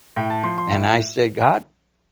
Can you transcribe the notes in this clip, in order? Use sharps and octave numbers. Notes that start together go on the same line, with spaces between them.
A2 G5
A5
F3 C6
C6
A2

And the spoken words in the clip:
And I said, God,